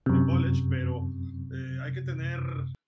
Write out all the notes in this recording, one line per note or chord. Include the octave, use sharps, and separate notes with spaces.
F#2 C3